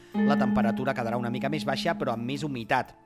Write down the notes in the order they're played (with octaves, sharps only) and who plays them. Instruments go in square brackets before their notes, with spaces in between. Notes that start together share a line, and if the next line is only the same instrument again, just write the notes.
[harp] G#3 A4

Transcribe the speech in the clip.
la temperatura quedarà una mica més baixa, però amb més humitat.